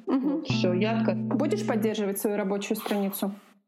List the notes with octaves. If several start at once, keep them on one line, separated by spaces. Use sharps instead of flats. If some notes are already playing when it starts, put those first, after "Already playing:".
B2 A3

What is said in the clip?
Угу. Вот, все, я отказалась. Будешь поддерживать свою рабочую страницу?